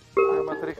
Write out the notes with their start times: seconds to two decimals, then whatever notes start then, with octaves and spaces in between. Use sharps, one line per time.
0.17 G4 A#4
0.52 D#4